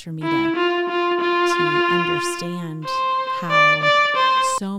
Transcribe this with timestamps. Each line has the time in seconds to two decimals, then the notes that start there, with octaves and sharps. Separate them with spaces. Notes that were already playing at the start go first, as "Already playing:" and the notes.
0.22 E4
0.55 F4
0.89 F4
1.20 F4
2.84 C5
3.50 D5
3.83 D5
4.16 C5